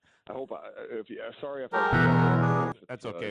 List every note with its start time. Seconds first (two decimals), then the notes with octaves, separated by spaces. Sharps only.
1.73 F#3 G#3 A3 G4 A#4
1.92 B2 E3 E5 F#5 A#5
2.12 E4 F#4
2.41 B3 D4 G#4